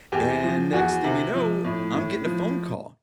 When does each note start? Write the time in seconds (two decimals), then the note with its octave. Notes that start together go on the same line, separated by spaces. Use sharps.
0.12 E2 G4
0.43 F3
0.73 E2 F#4
1.04 C3
1.34 F3
1.64 A2
1.95 A2
2.25 F3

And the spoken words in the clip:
and next thing you know, I'm getting a phone call.